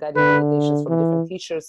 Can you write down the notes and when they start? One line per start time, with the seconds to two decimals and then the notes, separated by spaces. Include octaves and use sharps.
0.16 D3 B4
0.89 E3